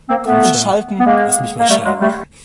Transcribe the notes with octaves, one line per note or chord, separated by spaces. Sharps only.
A#3 C4
A3 B3
B3
G#3 A#3
A#3
G3 A3
F#3 G#3
G3 A3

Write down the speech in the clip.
kommt Und schalten. Lass mich mal schalten.